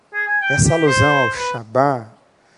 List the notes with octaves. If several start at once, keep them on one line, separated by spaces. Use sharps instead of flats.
G#4
G#5
G5
G4
C5
B4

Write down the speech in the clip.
Essa alusão ao Shabá